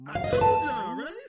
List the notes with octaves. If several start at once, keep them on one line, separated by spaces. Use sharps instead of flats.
F5
D#5
B4
A5